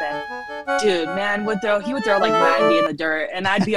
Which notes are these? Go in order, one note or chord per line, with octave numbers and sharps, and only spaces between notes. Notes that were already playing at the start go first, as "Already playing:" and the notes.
Already playing: G#5
D4 A4
B3
D4 A4
C#4 F#5
G#4
C#4
G#4
D4
A4
D4
A5
A4
G#5
A3 E5
A4
C#4 G#4 B4
C#5
A3 D5